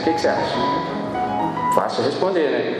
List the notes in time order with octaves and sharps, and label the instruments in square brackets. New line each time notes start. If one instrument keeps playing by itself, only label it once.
[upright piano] A#2 G#5
G#3 C#4 G#5
C#3 A#5
F#3 C#4 B5
E3
G#3 C#4
A#2
F#5
G#3 C#4 G#5
E3 A#5
B3 B5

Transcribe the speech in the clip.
O que, que você acha? Fácil responder, né?